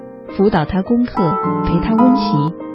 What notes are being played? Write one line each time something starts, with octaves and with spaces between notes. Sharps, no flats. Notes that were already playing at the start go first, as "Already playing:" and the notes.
A4 B5
E3 F#3 D4
G#3 F5 B5 D#6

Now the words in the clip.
辅导他功课，陪他温习。